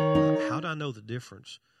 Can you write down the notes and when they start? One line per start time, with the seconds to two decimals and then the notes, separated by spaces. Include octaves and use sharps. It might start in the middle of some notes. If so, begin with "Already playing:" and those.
Already playing: D#3 C#5
0.15 D#4